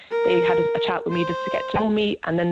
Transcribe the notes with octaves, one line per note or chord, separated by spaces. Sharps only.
A#4
C5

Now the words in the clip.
they had a, a chat with me just to get to know me, and then